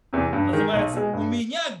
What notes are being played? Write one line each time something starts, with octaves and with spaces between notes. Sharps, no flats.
E2 C3
G2
D#3 G#3
B1
B2 G#3
G2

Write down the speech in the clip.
называется «У меня